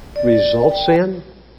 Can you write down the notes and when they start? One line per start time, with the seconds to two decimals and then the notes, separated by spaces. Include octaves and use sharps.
0.16 D5
0.71 G5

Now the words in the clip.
results in?